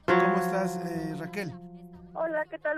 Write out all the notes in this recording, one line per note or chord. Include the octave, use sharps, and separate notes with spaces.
F3 F#3 C#5